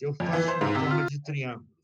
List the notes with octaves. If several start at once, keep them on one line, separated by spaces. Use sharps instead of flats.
F2
E3
C5
G#2
C3
F4